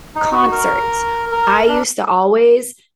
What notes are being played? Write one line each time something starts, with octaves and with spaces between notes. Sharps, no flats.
D#4
F#4
A#4
A#4
D4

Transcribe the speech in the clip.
Concerts. I used to always